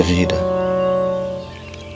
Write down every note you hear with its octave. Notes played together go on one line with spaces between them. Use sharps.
F#3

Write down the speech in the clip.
vida.